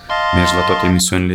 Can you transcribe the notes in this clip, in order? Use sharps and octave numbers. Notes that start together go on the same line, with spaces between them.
D#5 F5 A5 C6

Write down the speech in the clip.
mergi la toate emisiunile